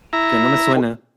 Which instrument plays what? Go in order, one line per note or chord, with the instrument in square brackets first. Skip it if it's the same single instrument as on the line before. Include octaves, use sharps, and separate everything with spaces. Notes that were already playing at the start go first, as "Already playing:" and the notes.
[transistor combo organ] E4 A#5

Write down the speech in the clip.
Que no me suena.